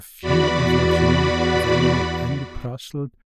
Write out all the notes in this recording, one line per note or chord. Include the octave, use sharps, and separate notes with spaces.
E2 F#4 D5 B5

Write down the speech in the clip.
viel Informationen auf einen eingeprasselt.